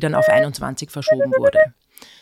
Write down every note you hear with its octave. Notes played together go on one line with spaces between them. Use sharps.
D#5
D#5
C#5
C5
C#5
D#5